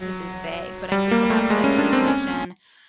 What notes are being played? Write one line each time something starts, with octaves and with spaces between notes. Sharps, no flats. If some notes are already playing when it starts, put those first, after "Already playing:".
Already playing: F#3
G3
A#3
A3
G#3
C#4
D4
C4
C#4